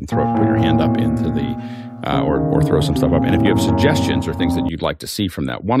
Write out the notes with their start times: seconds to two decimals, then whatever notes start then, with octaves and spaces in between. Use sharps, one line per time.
0.12 A#2
0.35 A2
0.57 A#2
0.79 B2
2.13 C#3
2.35 D#3
2.57 D3
2.79 C#3
2.95 C3
3.12 A#2
3.29 A2
3.45 F#2
3.68 F#2
3.90 F2
4.39 F2